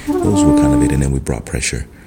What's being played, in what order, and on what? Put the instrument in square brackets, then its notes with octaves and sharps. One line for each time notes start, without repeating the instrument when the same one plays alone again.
[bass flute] D4
F#4
F4
D#4
D4